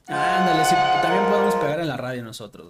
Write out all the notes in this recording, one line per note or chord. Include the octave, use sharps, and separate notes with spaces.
F3 G#3 F4 F#5
A#4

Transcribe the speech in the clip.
Ándale, sí, también podemos pegar en la radio nosotros.